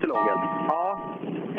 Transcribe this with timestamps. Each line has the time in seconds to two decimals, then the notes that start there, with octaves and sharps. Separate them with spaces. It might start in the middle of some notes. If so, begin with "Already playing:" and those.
0.13 E5 G#5 A#5 D6 A#6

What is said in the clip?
till Lången. Ja,